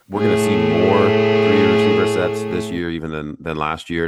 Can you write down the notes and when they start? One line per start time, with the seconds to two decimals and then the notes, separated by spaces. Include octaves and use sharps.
0.17 A2 A3 G#4